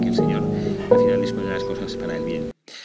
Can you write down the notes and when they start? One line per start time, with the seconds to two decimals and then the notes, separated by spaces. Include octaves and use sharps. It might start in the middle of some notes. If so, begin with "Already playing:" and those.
Already playing: A#1 A#2 F#3
0.17 D#3 G#4
0.42 G#2
0.66 G3
0.91 A#1 B4